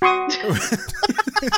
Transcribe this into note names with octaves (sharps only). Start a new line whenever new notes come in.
F#4 C6 C#6 D#6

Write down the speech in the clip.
It's